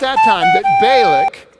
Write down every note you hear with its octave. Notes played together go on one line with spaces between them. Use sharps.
A5
F#5
G5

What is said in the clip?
that time that Balak,